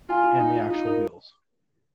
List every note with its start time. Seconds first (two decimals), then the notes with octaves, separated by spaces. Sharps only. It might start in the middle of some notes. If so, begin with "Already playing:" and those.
0.09 F4 G#5
0.24 F4
0.39 D#4 F4
0.55 F4
0.70 D#4 F4
0.85 A#4